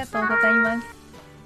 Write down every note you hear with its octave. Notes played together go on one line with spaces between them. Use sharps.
G#4
F#4
A#4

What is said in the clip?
ありがとうございます。